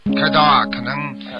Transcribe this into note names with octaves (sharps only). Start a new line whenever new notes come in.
G#3 C#4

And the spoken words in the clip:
开刀啊，可能